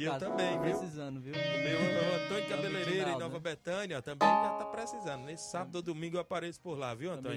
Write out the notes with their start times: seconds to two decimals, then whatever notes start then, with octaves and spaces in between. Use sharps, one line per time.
0.23 C#3 F3 B3 E4 F#4
1.34 C#3 E3 D#4 D5
4.21 G#3 C#4 A5 B5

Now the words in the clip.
E eu também, tá viu? precisando, viu? O meu o Antônio Cabeleireiro em Nova né? Betânia também já tá precisando. Nesse sábado ou domingo eu apareço por lá, viu, Antônio?